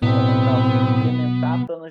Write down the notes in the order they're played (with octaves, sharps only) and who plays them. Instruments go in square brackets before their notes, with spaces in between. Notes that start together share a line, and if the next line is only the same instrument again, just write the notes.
[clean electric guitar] B1 [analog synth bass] A2 [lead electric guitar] B3 [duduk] C4